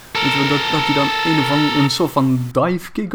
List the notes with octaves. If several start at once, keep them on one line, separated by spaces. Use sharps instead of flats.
A4 A#4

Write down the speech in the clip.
weet je wel, dat, dat hij dan een of andere, een soort van dive kick